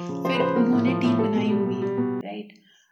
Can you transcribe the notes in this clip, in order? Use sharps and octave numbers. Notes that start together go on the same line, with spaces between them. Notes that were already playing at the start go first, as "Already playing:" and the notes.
Already playing: F3
C#3
F3 C5
B4
C#3 C5
F3 A#4
A2
F3
A2
G3 A4
B2
G3
B2
G3
B2